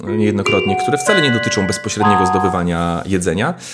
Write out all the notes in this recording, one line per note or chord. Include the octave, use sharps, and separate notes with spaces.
F4
F#4 G#4 D7 F7
F#5
D5 C6 F#6 G#6 B6 F#7
F#5 A5 A#5 C6 D#6 G#6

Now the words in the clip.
niejednokrotnie, które wcale nie dotyczą bezpośredniego zdobywania jedzenia,